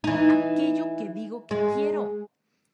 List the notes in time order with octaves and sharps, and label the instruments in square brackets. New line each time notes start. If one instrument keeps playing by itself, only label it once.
[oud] E3 D#4
G#3